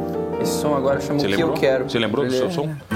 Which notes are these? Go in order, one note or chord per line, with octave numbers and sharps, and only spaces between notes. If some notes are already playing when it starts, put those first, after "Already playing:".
Already playing: F2 E3 A#3 D4 G4
A4
A#4
F2 E3 A#3 D4 A4
A#4
D2 C#3 G3 D4 A#4
D2 C#3 G3 D4 G4
G4
A4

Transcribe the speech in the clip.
esse som agora chama Você o que lembrou? eu quero. Você lembrou do seu som?